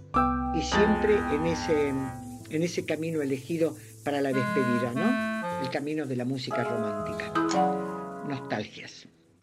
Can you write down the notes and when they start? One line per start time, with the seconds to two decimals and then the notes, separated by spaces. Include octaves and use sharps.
0.14 C2 B3 G5 D6 E6
0.72 F2 G#3 A6
4.33 G#3
4.96 A3
5.42 F3
6.51 G#4 E5 F5
6.65 G#3
7.35 G#3 E4 B4 D#6 G6
7.53 C#3 F#3 D5 F#5